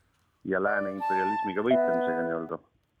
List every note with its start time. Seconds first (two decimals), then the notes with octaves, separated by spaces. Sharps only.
0.64 D5
1.00 A5
1.71 B3 E5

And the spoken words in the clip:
ja lääne imperialismiga võitlemisega nii-öelda.